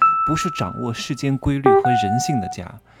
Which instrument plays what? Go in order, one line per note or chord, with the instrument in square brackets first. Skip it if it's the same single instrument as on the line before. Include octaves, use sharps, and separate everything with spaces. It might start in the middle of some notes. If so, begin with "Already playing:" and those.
[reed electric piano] E6
G4
F#5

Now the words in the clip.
不是掌握世间规律和人性的家，